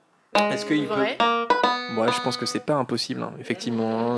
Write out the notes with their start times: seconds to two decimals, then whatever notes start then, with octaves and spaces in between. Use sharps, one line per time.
0.35 G#3
1.20 A#3
1.50 B4
1.63 B3
2.08 B3